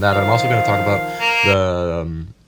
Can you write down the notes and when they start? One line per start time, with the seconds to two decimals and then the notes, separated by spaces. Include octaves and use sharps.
0.12 D#3 F3 F5
1.21 A#3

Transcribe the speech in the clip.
that i'm also going to talk about the um,